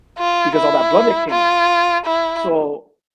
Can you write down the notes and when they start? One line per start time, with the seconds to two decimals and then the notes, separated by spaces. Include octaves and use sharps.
0.18 F4
0.56 E4
1.30 F4
2.05 E4